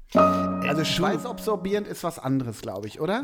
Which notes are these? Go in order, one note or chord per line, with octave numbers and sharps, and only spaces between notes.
F#2 D#5 D#6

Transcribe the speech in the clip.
Also schweißabsorbierend ist was anderes, glaube ich, oder?